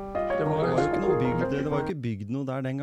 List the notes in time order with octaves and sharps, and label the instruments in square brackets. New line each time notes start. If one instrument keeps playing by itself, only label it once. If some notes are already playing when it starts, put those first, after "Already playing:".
Already playing: [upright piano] G3
[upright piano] F4 [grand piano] D#5
[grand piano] C#5
[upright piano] D#3 [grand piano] A#4
[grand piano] G#4
[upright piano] D#3 [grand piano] F4
[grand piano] F4
A#4
[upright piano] A#3 [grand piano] G#4
[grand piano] A#4
[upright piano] C4 [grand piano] C5
[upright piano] D#3 [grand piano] A#4